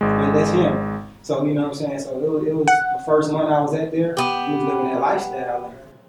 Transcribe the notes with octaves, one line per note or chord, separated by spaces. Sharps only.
G#1 G#3
F#5
B3 G4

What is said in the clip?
But that's him. So you know what I'm saying. So it was, it was the first month I was at there. We was living that lifestyle. And